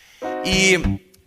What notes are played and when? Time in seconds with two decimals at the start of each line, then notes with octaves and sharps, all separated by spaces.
0.22 C4 D#4 F#4
0.52 E3
0.84 G2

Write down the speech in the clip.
И